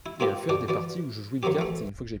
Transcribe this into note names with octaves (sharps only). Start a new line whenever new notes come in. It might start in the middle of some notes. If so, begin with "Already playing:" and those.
E4
C3 A#3 C4 D#4 F4 G4
G2 D3 D4 F#4 D6
E3 F#4 D5
D#3 F#3 A#3 C4 G4
E3 A3